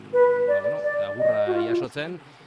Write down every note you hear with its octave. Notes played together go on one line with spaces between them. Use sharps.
B4
D5
D5
D#5
F#4
F4